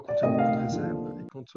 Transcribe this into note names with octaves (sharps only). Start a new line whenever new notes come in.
D5
D2 C3 D#3 D#5
F5
D#2 D3 F3